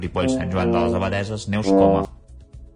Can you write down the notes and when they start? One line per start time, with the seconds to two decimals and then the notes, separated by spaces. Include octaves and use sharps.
0.21 C3
0.57 A#2
1.64 G2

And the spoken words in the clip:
Ripoll Sant Joan de les Abadeses, Neus Coma.